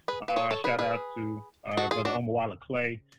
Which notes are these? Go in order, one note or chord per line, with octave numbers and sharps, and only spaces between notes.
G#4 B4
B4
A4 C#5
A4 C#5
G#4 B4
G#4 B4
F#4 A4
F4 G#4
D4 F#4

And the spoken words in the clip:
Uh, shout out to uh, Brother Omowale Clay.